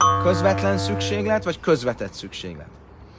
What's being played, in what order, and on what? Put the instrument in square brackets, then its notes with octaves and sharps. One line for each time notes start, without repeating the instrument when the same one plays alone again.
[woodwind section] G2 [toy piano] C#6 D#6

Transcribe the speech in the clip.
közvetlen szükséglet, vagy közvetett szükséglet.